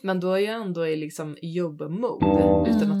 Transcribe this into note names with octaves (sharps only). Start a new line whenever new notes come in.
E2 G2 D#4 A5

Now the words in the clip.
Men då är jag ändå i liksom jobb-mode utan Mm.